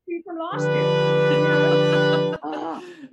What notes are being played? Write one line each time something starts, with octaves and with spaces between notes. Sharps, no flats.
D3 F3 D4 G4 B4